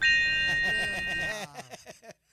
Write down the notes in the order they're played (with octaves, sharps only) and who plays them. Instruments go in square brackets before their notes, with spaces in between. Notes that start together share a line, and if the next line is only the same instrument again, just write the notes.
[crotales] G6 A#6 D#7 F7